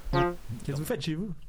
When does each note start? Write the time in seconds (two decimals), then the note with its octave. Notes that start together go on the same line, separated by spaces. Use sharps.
0.13 C#3 F3